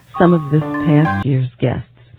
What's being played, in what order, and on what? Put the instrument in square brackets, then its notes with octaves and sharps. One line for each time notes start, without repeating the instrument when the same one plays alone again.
[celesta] G5 C#6 D#6
[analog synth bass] D3 [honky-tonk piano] D4
[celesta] C6 A6
[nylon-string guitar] G2 [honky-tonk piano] G5 C6 [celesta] G6 G#6